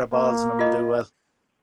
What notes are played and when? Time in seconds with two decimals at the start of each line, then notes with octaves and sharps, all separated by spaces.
0.12 A#3
0.59 F4 A4 D#5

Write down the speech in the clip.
of balls in them will do well.